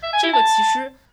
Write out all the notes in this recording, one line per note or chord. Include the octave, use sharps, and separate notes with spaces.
E5
G#5
E4
A5